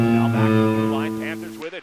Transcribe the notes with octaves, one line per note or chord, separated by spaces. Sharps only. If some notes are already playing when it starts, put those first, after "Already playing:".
Already playing: A#2
A2